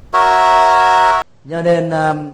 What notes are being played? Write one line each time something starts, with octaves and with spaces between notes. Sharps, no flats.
F#4 A#4 C#5 E5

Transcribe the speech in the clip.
cho nên à,